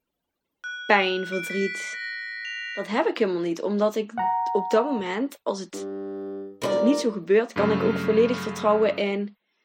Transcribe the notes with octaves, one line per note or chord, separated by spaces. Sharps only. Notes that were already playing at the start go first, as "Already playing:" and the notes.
F#6
D7
B6
A#6
F7
F#5 A#5
G2
E1 A#4 B4 D5
G2 C#3 F#3 A3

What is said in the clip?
pijn, verdriet. Dat heb ik helemaal niet, omdat ik op dat moment, als het, als het niet zo gebeurt, kan ik ook volledig vertrouwen in: